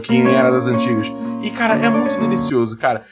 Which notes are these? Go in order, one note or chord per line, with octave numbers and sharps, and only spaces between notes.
A#3 A#4
A#2 A#3 C#4 C#5
A#2 A#3 C#4 C#5
A#2 A#3
F#2 D3 A#3 D4 D5
C#4 C#5
D4 D5
C#4 C#5
F#2 D3 A#3